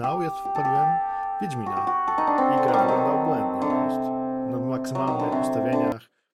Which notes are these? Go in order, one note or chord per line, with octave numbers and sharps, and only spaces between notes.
G4
G4
A4
G4
G4
F#4
G4
F#4
A4
D#4
D4
C4
D3
D#3
F#3 G3
D#3
D3
C3
F#3
D#3
D3
C3
D3